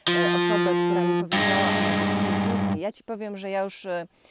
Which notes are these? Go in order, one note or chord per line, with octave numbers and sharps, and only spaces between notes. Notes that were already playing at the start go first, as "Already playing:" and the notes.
F3
G2 G#3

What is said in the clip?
osobę, która mi powiedziała o medycynie chińskiej. Ja ci powiem, że ja już